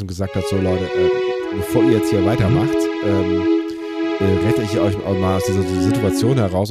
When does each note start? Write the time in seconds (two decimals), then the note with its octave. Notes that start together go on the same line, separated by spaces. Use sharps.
0.20 G#4 C#5
0.49 F#4 B4
1.38 E4 G#4
3.76 E4 G#4
4.94 F#4 B4
5.54 C#4 F#4
6.13 E4